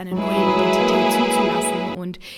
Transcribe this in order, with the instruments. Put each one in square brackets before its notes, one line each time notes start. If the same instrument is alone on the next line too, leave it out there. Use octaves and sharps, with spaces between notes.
[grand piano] F#3
[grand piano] G#3 [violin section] E4 G#4 B4
[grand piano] F#3
F#3
G#3
A#3
G#3